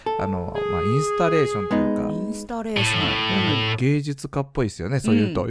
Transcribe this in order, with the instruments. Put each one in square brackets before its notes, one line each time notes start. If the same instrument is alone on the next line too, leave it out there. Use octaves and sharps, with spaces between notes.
[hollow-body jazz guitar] A4
[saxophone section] G#4
[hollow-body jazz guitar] G#3 B3 D#4
[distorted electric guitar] A2